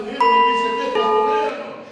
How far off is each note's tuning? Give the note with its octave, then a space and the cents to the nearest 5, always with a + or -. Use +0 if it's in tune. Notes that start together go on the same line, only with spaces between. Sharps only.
A#4 -15 B5 +0
A4 -35 A5 -35